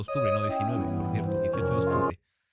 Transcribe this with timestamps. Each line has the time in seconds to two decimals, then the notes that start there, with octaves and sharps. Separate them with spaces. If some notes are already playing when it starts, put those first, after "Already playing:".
0.08 C#5 D#5 D#6
0.49 C#4 E4 G5
0.77 G2 E3 B3
1.25 C5
1.53 F2 C3 C#4 A#4
1.87 G#3 F4